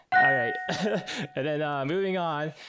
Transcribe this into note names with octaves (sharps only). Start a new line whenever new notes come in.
F#5 F#6 A#6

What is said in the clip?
All right, and then uh, moving on.